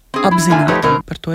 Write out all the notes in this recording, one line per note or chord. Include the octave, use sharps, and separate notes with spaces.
C4 G#4
E4
G#2 D3 A#3 F4 E5 G#5
F3 A3 D#4 G4 B4 C#5
B2 C4 A#4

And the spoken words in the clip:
apzinātam par to.